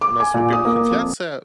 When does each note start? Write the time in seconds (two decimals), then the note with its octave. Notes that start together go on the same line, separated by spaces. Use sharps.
0.01 D6
0.20 G#5
0.34 A#2
0.53 D#6
0.65 A#3
0.91 F2